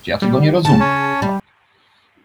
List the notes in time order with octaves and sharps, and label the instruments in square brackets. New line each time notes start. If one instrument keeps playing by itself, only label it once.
[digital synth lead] G3
[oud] C#3 [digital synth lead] A5
[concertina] C#4 C#5
[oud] G3